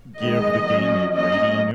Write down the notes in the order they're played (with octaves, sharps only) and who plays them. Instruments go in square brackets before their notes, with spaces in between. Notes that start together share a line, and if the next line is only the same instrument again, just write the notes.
[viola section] D#3 G#3 B3 D#5
F#3 C#4
F#3 A#3 C#4 D#5